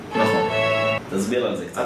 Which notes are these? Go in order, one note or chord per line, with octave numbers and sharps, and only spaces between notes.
A2 E3 A4 C#5
C#5 E5